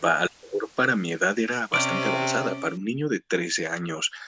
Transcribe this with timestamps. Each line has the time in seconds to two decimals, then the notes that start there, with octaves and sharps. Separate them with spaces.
1.74 C3 C#4 D5